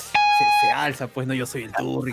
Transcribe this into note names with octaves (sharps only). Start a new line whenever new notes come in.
G#5